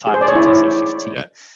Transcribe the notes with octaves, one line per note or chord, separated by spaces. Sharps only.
G#4
C5
D5
C#5
E4